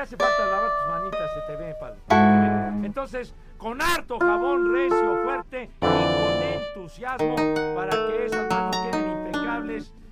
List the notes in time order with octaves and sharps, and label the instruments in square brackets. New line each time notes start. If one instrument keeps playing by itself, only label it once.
[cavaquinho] D5 E5
D#5
[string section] G#2 [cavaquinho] E4 F#4 A4
[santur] F4
A4
[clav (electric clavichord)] F2 D3 E3 [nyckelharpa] D5
[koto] D#3
D#4
F#5
A3
F#4
F#3
A#5
D#4
D4